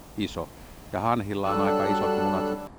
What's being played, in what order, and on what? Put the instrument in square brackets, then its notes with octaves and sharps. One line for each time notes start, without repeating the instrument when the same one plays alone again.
[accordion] F#3 G3 D4 A4 E6 F#6